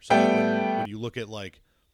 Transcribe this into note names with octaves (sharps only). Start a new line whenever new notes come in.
G3 A3 B3 G5